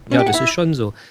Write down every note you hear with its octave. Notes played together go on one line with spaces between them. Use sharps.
C#4
G4
F#5
E4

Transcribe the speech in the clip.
Ja, das ist schon so.